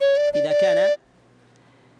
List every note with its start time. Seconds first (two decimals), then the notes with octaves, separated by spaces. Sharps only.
0.01 C#5
0.17 D5
0.33 D5
0.49 D5